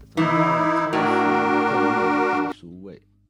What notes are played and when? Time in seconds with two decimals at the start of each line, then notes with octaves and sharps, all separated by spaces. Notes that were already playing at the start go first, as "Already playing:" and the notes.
0.17 E3 D#4 E4
0.93 A2 D4 F#4 A#4